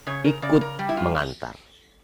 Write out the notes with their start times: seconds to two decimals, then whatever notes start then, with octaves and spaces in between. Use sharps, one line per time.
0.07 C#3 C#5
0.25 A#4
0.42 C#3 D5
0.61 A#4
0.79 G3
0.89 E4
0.97 F4